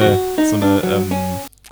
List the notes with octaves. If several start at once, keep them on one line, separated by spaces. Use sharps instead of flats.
F#4
D#4
D4
F#3
C#4